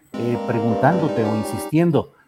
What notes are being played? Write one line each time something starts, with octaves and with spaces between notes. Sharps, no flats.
G2 G#3 C4
A#3
A#3
G2
G2 C4
C#4
G2 D#4
F4
C#4 D#4 G4
G3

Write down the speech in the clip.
eh, preguntándote o insistiendo,